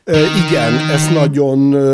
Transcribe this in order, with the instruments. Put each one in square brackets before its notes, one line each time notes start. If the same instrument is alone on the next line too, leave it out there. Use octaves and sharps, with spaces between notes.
[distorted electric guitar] D#3 A#4